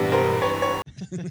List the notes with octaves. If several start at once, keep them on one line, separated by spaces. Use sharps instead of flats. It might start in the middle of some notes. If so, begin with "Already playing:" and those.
Already playing: G2 E3 G3 B3 D4
A#4 C5
B4 C#5
C#5